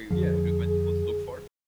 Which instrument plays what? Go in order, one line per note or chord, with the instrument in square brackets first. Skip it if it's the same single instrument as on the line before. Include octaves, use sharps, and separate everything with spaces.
[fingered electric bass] F2 D3 F3 [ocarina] G#4